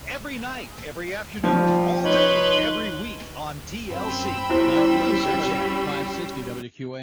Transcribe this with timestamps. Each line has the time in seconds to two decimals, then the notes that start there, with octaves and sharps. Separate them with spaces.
1.44 F3 G3
2.05 D#4 B4 C#5 B5 C6
3.90 F#2 C4 G5 B5 E6
4.50 E2 G3 C#4 E4 F#4 C5